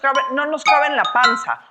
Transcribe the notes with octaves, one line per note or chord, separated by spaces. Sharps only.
C6
F#5 G#5 D#6 C#7
D#6
C6 E6 F6 B6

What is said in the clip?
cabe, no nos cabe en la panza.